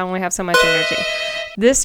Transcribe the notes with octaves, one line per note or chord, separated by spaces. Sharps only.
B4 D#5 E5 C6 F#6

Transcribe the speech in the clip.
only have so much energy. This